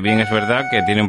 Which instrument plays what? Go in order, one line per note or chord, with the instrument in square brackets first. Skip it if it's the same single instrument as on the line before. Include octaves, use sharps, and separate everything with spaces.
[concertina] F#5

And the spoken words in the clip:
bien es verdad que tiene un